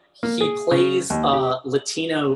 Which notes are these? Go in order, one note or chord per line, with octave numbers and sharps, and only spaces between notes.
A#3
G#4
C#3
D#2
G4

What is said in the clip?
he plays uh, Latino.